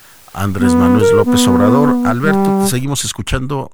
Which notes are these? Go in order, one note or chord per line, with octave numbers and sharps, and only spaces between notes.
B3
A#4
B3
G3